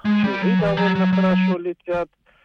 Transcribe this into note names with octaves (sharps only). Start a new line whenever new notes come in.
G#3
G3
F#3
E3
F#3
F#3
F#3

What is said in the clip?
чужие довольно хорошо летят,